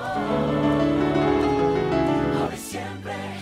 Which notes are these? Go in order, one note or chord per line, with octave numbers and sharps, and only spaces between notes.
D3 G#3
A3
D2 B3
D3 D4
D2 D4
D3 E4
D2 F#4
D3 F#4
G#4
D2
C#3 G#4
E3 G#4
C#2 F#4
C#2 E4
C#3 D4
E3